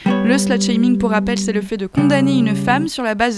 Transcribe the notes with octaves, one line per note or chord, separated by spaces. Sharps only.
G3 B3 C#5
C#3 G3